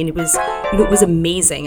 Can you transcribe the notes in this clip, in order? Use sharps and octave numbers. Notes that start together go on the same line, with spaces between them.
F5
F#4 C5 E5 G#5
A4
C5 D5 D6
B4 D5
F#4 D5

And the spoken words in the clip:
And it was, you know, it was amazing.